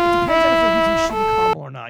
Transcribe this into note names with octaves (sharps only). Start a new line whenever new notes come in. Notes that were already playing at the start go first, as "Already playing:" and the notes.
Already playing: F4
E4
A4